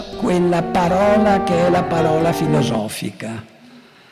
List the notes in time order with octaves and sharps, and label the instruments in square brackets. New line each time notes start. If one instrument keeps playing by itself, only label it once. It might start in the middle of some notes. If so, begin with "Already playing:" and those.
Already playing: [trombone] G3
[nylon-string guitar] G4
[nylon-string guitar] C#4 [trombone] F#4
[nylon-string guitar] A#3
[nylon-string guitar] E2 [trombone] G4
[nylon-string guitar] A#3
G3
C#3
[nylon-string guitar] B2 [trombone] F#4
[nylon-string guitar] A#4
[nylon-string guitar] D4 [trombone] G4
[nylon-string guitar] A#3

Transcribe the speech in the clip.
quella parola che è la parola filosofica.